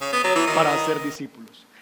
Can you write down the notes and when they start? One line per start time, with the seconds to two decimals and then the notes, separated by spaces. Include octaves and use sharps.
0.01 C#3
0.13 B3
0.24 F#3
0.35 E3
0.47 D#3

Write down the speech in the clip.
para hacer discípulos.